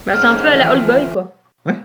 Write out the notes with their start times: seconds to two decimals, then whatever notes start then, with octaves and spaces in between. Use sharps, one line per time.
0.13 G#2 A3 C#4 F6
0.54 E3 F3 A3